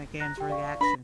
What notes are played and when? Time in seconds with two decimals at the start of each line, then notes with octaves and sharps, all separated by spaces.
0.20 A#5 F#6 A#6
0.38 G4 G5
0.50 D5 F5 C#6
0.81 D4 B4 B5 A#6